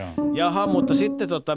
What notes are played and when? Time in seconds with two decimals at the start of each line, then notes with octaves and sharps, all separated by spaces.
0.18 D4
0.66 D4
0.73 C#4
0.82 C4
0.90 C#4